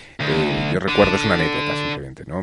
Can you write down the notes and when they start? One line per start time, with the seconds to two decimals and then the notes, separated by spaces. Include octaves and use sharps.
0.21 D2
0.89 D3 D4